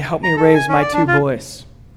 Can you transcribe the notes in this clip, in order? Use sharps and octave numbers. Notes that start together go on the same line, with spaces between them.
A#5
A4
G#5
C#4
D5
D4
F4